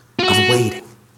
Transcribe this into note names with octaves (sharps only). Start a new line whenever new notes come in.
F4
F#4